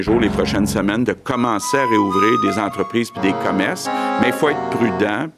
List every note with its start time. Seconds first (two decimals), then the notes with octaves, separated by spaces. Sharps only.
0.07 F#1 C#2
1.31 D#6
1.61 B5
2.10 D#6
2.46 F5
2.70 C#6
3.15 A2 C#3 A#3
3.85 G#3 C4 C#4 C#5
4.45 F#2 C3 A#3 F#4